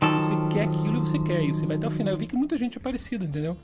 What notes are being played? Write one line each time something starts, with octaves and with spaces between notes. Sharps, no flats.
D#3 F3 F#3 A4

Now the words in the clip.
Você quer aquilo e você quer, e você vai até o final. Eu vi que muita gente é parecida, entendeu?